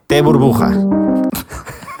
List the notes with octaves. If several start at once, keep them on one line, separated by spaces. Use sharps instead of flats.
F4
A#3
A#3
G3
G3
D#4
C4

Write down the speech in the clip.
té burbujas.